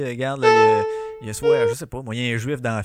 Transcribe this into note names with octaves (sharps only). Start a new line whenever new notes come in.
A4
A#4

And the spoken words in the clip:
euh, regarde, là, il y a, il y a soit, je sais pas, moi, il y a un juif dans le